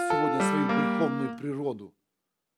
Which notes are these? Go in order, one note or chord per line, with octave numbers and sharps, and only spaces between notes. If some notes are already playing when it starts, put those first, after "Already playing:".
Already playing: F4
A4
G3
A#3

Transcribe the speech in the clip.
сегодня свою греховную природу,